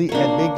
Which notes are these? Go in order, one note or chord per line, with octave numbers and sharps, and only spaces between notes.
A#3 D4 C#5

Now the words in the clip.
had big